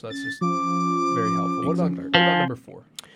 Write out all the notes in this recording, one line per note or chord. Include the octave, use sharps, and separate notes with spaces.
C#4 A6
F3 C#4 D6
F3 G#5